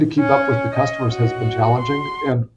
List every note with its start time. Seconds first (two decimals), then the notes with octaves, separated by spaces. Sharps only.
0.20 C#4
0.73 D#5
1.10 F#4
1.79 C6